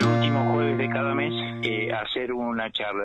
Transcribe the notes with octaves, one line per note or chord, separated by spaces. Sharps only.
A#2 F4